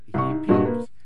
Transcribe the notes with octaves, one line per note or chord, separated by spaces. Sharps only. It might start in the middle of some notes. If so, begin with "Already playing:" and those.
C2 C#6
D#4
G2 A#2 D4 F#4 D#5
A#3 B4